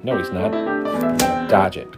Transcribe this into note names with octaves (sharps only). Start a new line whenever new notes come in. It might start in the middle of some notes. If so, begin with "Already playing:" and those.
C4 G4
A3 D4
E4
D3 G4
D5
E2
E5
C4 G5
G3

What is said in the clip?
No, he's not. I'm gonna dodge it.